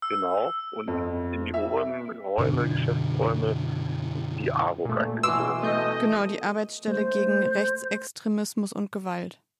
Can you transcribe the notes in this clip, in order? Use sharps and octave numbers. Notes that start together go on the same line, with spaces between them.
E6
F2
E5
F#2 B2 D3 D4
A#2 A3
B2 E3 C6 D6 E6 C7
A3 D#5 G6
A3 C5